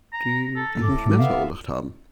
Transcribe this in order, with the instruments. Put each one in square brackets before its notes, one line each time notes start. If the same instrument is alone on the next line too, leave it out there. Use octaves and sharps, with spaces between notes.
[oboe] A#5
A4
[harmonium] A2 A4 [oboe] D6
[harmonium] B3 E5 F5